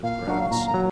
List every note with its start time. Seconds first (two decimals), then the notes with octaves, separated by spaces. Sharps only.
0.03 A#2 F5
0.27 F#3 D4 F#4 A#4
0.51 A#2 A#5
0.67 A#5
0.74 F#3